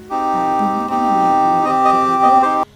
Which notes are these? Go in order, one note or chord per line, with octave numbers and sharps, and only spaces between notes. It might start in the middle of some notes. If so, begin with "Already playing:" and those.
C4 D#4 G4
C4 D#4 G4
C4 G4 D#5
D#5
D#5
C4 D#4 G4 C5